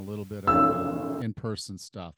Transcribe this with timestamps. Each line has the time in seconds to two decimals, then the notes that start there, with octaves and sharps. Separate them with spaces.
0.47 E6